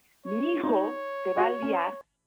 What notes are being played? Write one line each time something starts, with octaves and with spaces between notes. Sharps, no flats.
C#5
D#4 C#5
F#4
C#4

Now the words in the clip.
mi hijo se va a liar